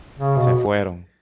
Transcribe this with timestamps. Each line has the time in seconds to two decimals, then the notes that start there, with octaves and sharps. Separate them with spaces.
0.17 C#3
0.36 B2